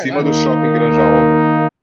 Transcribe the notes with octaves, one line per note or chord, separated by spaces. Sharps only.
D#3 A#3 D#4